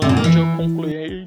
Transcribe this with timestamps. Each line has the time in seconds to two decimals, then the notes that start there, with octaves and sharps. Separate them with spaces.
0.02 C3
0.09 A#2
0.17 A#3
0.24 E3